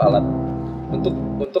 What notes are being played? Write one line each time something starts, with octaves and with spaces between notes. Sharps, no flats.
C#2 C3 E3
C#2 C3 E3 G#3